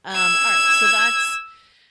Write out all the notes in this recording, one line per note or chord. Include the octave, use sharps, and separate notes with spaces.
E6 G#6